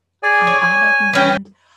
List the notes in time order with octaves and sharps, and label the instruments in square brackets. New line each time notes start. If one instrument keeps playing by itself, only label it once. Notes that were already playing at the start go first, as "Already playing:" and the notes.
[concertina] G#4 D5 G#5
[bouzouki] C#5
[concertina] G#5
[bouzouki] E3 C#4 G5